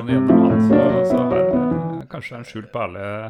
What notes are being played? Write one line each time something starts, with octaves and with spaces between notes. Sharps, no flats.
C3
F3 A3 C4 E4
A2
F#3 A#3 D4
F#3
B3 E4
F#3
B3 E4
E3